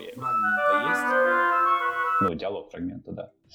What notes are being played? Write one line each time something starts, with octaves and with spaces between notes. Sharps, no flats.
E6
F#5
D5
D4
B3
C5
F4
E6
C#6
B4
E6